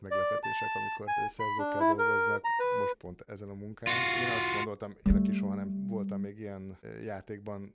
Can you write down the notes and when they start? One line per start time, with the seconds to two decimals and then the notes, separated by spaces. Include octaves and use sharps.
0.11 D5
0.43 A5
1.08 G#5
1.39 B5
1.59 D4
1.80 E4
1.98 A#4
2.44 A#5
2.60 B4
3.87 F4 F#4
5.06 G3 A3